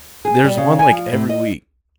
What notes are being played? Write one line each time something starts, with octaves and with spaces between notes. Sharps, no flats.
G#4
G3
C#3
G#5
F3
A2
D#5